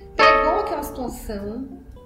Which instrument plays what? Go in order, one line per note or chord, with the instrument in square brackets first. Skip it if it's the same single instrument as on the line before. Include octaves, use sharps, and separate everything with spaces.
[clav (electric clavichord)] A4 C#5 D#5